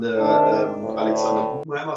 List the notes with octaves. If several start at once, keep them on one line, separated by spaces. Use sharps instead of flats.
C3 D#3 D4
D2 A2